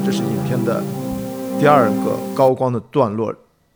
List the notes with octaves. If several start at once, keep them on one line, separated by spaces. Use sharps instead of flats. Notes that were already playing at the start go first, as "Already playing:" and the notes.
Already playing: C#3 E3 G3
A#2 G3 C4